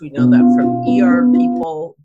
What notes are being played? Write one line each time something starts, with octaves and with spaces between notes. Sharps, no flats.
B2
F4
F4
B3
B3
F4